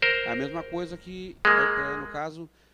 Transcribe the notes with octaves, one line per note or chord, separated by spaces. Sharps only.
A#4 C5
G#3 A#3